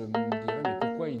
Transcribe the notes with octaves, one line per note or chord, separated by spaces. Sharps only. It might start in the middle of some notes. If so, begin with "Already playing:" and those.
A#3
A3
A3
F#3
A#3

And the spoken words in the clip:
me dirais, mais pourquoi il